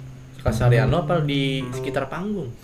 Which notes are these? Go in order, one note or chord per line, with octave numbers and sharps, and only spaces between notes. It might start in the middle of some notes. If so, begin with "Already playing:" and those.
Already playing: C3
A2
B2
C3
D3
B2
C3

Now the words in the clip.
keseharian lo apa di sekitar panggung?